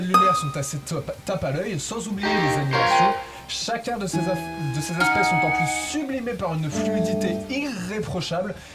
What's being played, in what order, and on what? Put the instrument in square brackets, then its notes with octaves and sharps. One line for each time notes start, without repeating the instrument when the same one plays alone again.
[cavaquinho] D#6
[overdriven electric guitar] D#4 G4
[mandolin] F4 C#5 G6 [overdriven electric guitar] A#4 C5
[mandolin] G5 G#5
[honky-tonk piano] E3 [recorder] G#5
[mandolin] D#4 F6 [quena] F#5
[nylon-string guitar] G2 A3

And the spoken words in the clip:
de lumière sont assez top, à l'œil, sans oublier les animations. Chacun de ces, de ces aspects sont en plus sublimés par une fluidité irréprochable